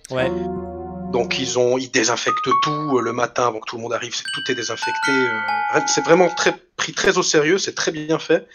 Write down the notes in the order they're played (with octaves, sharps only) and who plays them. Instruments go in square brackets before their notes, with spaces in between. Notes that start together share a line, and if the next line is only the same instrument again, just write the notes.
[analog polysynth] E2 F#3 F4
[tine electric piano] D#6
C#6
[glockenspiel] G6 F#7
A5 F#6
F6 F#6 B6 C#7 G7
G#5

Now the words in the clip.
Ouais, Donc ils ont, ils désinfectent tout euh, le matin avant que tout le monde arrive, tout est désinfecté. euh, c'est vraiment très, pris très au sérieux, c'est très bien fait.